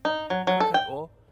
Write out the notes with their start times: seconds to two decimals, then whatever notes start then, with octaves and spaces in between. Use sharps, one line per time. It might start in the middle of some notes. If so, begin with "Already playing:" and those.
0.05 D#4
0.30 F#3
0.47 F#3
0.60 A4
0.74 G5